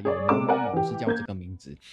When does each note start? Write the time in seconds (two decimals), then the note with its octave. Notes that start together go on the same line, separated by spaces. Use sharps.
0.05 G#4 C#5 D5
0.28 C3 G#3 A4 D6 E7
0.48 A#4 D5 F#5 G#5
0.73 E3 G4
1.07 A#3 G6 G#6